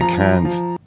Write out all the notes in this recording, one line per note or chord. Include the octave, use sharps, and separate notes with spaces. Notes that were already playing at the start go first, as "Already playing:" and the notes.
F3 A#5
F3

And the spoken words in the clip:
It can't.